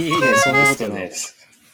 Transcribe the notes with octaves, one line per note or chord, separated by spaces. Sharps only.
C#6
C5
C#5
F5
G#4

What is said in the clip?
いえいえ、そんなことないです。